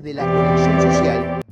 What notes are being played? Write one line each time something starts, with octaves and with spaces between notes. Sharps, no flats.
E2 B2 E3 C4 G4 D5